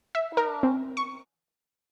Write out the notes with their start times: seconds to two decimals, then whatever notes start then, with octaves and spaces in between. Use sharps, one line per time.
0.15 E5
0.37 A#4
0.63 C4
0.97 C#6